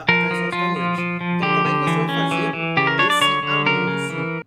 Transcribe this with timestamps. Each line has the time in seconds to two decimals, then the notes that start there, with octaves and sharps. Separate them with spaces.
0.08 F3 A#4
0.31 F3
0.52 F3 F4
0.76 F3
0.98 F3
1.21 F3
1.42 D3 G4
1.65 D3
1.87 E3
2.09 C#4
2.31 E3
2.53 E3
2.77 C#3 G4
2.87 A#4
2.99 D4 C#5
3.10 D5
3.21 D3 C#5
3.43 D3
3.66 C#3 A#4
3.87 C#3
4.10 E3